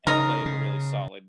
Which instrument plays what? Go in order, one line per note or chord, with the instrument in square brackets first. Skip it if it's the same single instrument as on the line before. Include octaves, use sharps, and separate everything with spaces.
[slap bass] C#3 [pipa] D#4 A#4
[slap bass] C#3